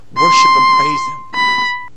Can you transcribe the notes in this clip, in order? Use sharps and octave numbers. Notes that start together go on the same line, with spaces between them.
C6
B5